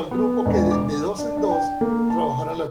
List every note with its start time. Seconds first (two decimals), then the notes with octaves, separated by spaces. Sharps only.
0.11 B3
0.45 E1
0.71 D6
1.18 D4
1.37 D4
1.51 G5
1.81 A#3
2.10 A5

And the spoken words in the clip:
al grupo que de, dos en dos trabajaran la